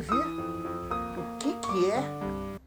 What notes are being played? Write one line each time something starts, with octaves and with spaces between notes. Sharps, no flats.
E6
E3 D#6
F2
F2
A#3 D#6
A#3
A#3
C#6
G2 D6
D3
G2